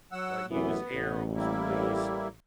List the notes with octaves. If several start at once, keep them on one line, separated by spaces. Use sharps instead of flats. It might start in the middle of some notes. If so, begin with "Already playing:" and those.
F#3 F#5 E6
A1 F#2 E3 B3
A1
G3 A#3 E4